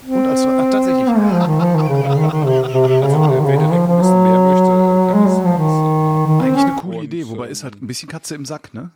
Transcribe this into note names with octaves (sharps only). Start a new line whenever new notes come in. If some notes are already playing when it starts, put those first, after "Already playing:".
C4
A#3
G#3
F3
D#3
F3
D#3
C#3
C#3
D#3
D#3
C3
C3
C3
C#3
D#3
C3
D#3
C#3
D#3
F3
F3
F#3
G#3
F#3
F3
D#3
D#3
C4
C#4